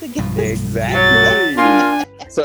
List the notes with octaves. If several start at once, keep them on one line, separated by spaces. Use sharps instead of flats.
B1 G2 F3
F#3 A6
A#3 D4 F4 G#5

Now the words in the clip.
the Galaxy. Exactly. so